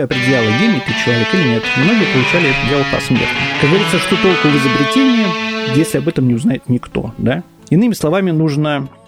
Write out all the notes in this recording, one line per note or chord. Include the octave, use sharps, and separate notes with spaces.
G3
A3
B3
A3
G3
D3
C#3
C#3
B2
C#3
D3
E3
F#3
A3
B3
A3